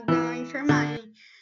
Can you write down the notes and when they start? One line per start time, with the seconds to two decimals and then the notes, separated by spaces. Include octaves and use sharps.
0.08 E3
0.69 D3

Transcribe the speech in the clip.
da enfermagem,